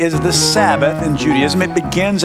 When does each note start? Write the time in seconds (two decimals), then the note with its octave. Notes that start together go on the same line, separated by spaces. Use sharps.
0.13 D#2 F#4
0.27 G#4
0.34 D#3
0.41 A#4
0.55 G#2 B4
0.70 C#5
0.77 D#3
0.84 D#5
0.98 C#2
1.20 B2
1.30 G#5
1.41 F#2 F#5
1.62 E3
1.70 F#5
1.84 C#2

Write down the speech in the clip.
is the Sabbath in Judaism. It begins